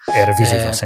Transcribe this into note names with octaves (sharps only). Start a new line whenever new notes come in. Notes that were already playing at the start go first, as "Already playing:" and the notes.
G#5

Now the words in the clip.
Era visível, uh, sim.